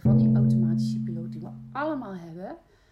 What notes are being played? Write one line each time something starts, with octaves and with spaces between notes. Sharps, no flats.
C3 A3